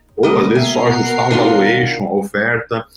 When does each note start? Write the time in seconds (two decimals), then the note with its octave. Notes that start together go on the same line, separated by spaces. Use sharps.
0.23 D3 G#3 A#3 A#4 D#5 F#5
0.55 B2 B3 A#4 E5 G#5 C7
0.85 F#5
1.30 D#3 D4 D#4 F4 F#4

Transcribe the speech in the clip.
ou às vezes só ajustar um valuation, a oferta.